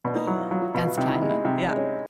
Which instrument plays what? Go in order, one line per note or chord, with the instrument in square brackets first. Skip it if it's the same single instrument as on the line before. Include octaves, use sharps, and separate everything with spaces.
[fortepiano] B2 [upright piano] D4
[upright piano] D#4
[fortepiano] F#3 [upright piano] E4
[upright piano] F4
[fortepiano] F#3 [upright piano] F4
[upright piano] F#4
[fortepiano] B2 [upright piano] F4
[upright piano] F#4
[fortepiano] C3 [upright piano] D#4
[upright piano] D#4
E4
[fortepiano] G#3
[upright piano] E4
[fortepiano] C3 [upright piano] D#4
[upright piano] D4
[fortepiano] G#3
[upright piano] C#4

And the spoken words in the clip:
Ganz klein, ne? Ja.